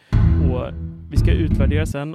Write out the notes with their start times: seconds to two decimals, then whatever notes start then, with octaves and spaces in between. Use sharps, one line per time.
0.13 E2
1.16 F#2
1.51 F#2